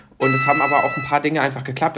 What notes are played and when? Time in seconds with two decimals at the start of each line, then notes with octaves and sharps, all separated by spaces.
0.22 E6 B6